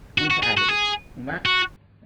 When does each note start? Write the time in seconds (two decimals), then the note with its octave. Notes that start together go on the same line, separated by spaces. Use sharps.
0.18 F#4
0.31 F#4
0.43 G#4
0.58 F#4
0.69 G#4
1.46 F#4